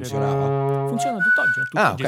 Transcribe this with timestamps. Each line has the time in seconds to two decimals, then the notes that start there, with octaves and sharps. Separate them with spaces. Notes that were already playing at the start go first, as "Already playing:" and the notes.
0.10 C#3
0.97 F5
1.19 F#6